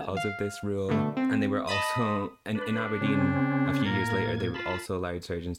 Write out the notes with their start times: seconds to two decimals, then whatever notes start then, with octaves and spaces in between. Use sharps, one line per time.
0.17 F5
0.89 B2 D3 A3
1.17 C4
1.67 D#5 A5 B5 D#6
2.55 D4 B4
3.01 C#3 C4 C#4
3.85 A2 A#3 A#4 G#6
4.54 F4 A5 B5